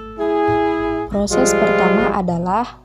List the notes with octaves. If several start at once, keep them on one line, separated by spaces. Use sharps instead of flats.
E4 G#4
F3 G3 G#3 F4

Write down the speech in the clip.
Proses pertama adalah